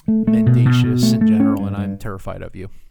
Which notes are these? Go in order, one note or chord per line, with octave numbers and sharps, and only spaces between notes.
A3
A3
B2
B2
B2
A3
A3
C#4
G2
G2